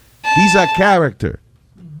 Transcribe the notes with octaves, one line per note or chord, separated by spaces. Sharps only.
A5